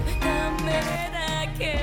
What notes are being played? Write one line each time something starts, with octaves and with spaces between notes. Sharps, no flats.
F3 C#4 F4 G#5
A#2 F3 A#3 D#4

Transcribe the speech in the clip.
ためだけ